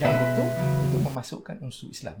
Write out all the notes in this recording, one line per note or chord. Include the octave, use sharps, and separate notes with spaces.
B2 G#3 B4 E5
E2 C#3 F#3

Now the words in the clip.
Janggut tu itu memasukkan unsur Islam.